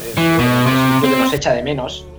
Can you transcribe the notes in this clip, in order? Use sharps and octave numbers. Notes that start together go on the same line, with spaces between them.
E3
B2
C3
C4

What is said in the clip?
Es, eh, es un tío que nos echa de menos.